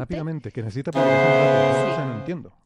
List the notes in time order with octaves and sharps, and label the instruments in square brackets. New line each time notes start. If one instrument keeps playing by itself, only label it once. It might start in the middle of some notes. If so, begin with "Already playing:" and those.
[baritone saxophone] C#3 [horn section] B3 C5 [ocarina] E5